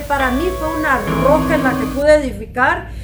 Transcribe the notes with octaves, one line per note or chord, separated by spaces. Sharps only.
B4 C#5 E5 D6
D#3 E3 C4 D4 A#4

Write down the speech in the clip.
Para mí fue una roca en la que pude edificar.